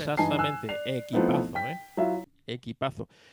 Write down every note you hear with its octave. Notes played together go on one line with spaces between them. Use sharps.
G2 E3 D#4 G#5 A5 C7
G#5 E6 F#6
D5 C7 F7
F3 A3 B3 C4 D#4 E4
G5 B6
F#3 E4 F4 E5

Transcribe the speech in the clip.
Exactamente, equipazo, ¿eh? Equipazo.